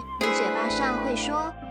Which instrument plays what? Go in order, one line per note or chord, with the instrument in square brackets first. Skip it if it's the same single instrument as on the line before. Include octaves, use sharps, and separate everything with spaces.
[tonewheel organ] A3 D4 E4 [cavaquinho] G#4 E5 [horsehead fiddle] B4 [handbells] C5 C7